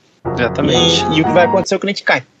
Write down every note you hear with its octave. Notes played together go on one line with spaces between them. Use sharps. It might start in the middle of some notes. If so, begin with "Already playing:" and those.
F#1 F2 C#3 F#3
F2 C3 F3 G#3 F#5
G#5
G#2 F#3 A#3 D#4 F#5
A#5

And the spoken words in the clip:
Exatamente. E, e, o que vai acontecer, o cliente cai.